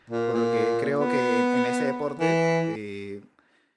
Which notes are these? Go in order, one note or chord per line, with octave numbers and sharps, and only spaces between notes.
A#2
A#2
B3
E3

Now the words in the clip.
porque creo que en, en ese deporte eh,